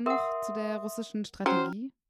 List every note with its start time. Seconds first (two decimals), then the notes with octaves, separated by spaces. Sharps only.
0.06 A#4 E5 F#5 C6 D#6
1.46 F#3 C#4 C5 A#5 F6